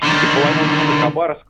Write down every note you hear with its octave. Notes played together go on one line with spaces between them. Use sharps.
D3 D#3